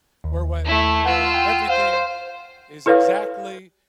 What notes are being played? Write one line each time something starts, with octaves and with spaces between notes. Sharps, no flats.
D#2
A3 E4
F4 F#5 E6 F#6
G5 D#7
C5 F5
E4 A4 B4 C#5 F5